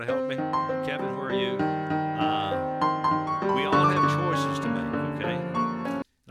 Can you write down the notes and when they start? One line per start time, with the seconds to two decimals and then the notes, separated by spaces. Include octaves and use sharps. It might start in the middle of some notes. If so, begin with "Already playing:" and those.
0.08 C4
0.38 D#3
0.53 C6
0.69 C4
0.99 G3
1.30 G3
1.59 D#3
1.90 D#3
2.21 D#3
2.51 C4
2.81 D#3 C6
3.04 C6
3.11 D#3
3.27 C#6
3.42 G3
3.49 B5
3.72 D3 C#6
3.84 D6
3.96 C#6
4.03 D3
4.33 C#4
4.63 A#3
4.93 D3
5.24 F3
5.54 A#3 C#6
5.85 C#4